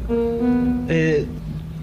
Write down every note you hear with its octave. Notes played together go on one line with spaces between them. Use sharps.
A#3
B3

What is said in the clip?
eh,